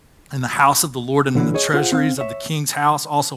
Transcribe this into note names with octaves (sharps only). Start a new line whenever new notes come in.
B1 D3 E3 F#4
G#4 C#5 D#5
F4 G#4 C5 F#5
C4 F5
C#5 E5